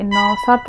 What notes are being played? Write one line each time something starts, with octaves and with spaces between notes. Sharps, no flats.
B5